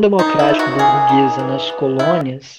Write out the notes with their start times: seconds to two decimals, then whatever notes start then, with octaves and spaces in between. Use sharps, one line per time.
0.19 D#3 D#4
0.39 E4
0.48 F#3
0.59 F#4
0.79 A#3 G#4
1.09 D#3
1.39 E3
1.70 B3
1.99 B3 E4